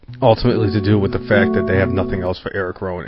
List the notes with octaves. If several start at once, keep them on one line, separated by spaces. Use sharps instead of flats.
B2
F#3 A3 F#4
B2
F#3 A3 F#4
B2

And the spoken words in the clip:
ultimately to do with the fact that they have nothing else for Erick Rowan.